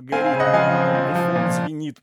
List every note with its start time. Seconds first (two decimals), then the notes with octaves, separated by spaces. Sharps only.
0.12 C4 F5 G#5
0.26 F5 G#5
0.33 C#3
0.40 D#5 F#5
0.53 F3 F5 G#5
0.75 C4
0.95 F3
1.15 F3
1.36 A#2